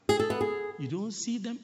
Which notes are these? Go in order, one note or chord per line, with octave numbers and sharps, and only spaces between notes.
G#4
A4
B3
G#4